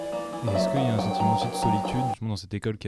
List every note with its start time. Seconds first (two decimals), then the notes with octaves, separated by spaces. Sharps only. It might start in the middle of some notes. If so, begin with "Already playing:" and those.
Already playing: E3 D5
0.12 A#3
0.33 E3
0.47 D5
0.54 F#3 E5
0.76 B3 F#5
0.98 F#3 G5
1.19 F#3 A#5
1.41 A#3 G5
1.62 F#3 A#5
1.84 E3 G5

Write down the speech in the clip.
Et est-ce qu'il y a un sentiment aussi de solitude justement dans cette école qui